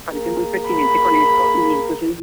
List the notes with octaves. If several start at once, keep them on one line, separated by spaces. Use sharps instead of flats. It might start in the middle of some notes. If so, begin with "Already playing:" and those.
A#3 G#4 A#4
B5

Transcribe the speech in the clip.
parece muy pertinente con esto y entonces